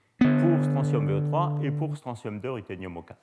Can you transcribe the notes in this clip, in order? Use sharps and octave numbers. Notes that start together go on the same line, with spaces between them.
D3 B3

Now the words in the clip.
pour strontium VO3 et pour strontium 2 ruthénium O4.